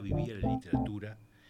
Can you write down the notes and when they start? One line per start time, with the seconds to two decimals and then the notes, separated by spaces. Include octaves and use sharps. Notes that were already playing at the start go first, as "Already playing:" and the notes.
0.09 F1 E2 D3 F3
0.41 C2 B2 A3 C4
0.73 C2 B2 A3 C4